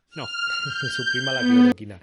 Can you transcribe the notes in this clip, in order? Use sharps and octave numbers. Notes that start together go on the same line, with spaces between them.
F6
G6
B3